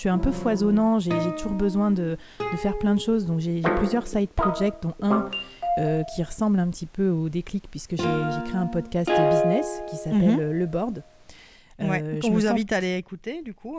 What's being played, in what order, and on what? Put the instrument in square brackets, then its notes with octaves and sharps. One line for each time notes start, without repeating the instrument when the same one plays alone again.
[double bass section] C2 F3 F#3 [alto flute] E4
[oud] D#4
G#4
[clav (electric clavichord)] G2 F3 F#3 A3 B3 D#4
E4 A#4 D#5
C3 G3
[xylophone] F7
F5
E5
[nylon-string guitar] A#3 F4
[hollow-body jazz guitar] F4 G#4 [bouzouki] D#5